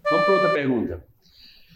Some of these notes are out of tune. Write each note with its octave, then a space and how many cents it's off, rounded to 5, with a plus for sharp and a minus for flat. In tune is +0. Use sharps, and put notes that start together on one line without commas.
D5 +10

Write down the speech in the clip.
Vamos para outra pergunta.